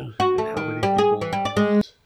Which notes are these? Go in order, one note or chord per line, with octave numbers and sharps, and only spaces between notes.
F#4
A3
D#3
G3
G#4
E3
G3
D5
G#3